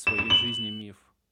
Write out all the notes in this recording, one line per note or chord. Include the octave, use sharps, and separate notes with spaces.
E7
E7
F#7